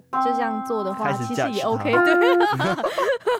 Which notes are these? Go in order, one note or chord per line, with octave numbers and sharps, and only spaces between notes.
C4
F4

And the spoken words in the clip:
就这样做的话，其实也 OK。对，